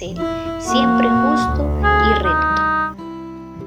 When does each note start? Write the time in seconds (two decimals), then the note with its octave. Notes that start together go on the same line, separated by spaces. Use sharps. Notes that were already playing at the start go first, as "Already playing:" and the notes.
0.18 E4
0.67 A#3 F#4
1.46 D2
1.84 G#4
2.25 D#4